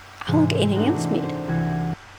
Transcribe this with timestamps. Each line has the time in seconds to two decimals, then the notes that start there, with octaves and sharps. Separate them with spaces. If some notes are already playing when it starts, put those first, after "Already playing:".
0.27 G#2 C3 E3 G#3
0.75 A3 C4 D4 D#4 F#4 A#4
0.95 E3
1.24 C5
1.48 C2 E3 F#4 G#6 C#7